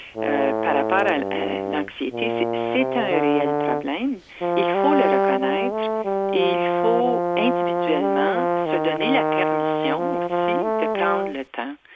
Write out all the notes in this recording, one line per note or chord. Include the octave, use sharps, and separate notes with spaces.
A2
G2
A#2
C3
D3
D3
F3
G3
G3
A3
G3
F3
F3
G3
F3
D#3
D#3
F3
F3
A3
G3